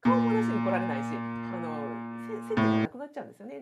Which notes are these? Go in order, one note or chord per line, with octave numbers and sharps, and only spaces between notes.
A#2
A2